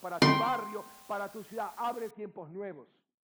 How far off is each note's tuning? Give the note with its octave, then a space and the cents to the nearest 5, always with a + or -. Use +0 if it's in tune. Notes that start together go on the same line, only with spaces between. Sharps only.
G5 -10 C6 +10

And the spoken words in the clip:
para tu barrio, para tu ciudad. Abre tiempos nuevos.